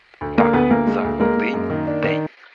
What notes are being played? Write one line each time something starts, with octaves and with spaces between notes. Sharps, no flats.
D2
D3 A#3 A#4
D2 B3 B4
D2 A#3 A#4
G#3
D2
G#3 A#3 A#4
G#3
F#2
D#3
D4
D#3